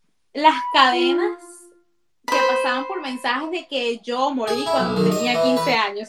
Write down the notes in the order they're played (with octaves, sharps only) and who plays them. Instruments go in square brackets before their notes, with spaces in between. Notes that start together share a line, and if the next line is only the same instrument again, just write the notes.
[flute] B5
F4
[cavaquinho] C5 B5
[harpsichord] G#4
E4
B1
D#3
D#5
E3
B4